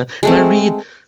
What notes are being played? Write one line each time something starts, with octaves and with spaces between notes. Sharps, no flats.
G#3 A3 C4